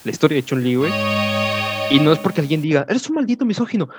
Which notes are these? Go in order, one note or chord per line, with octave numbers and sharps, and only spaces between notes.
G#2 C#5 D#5 G5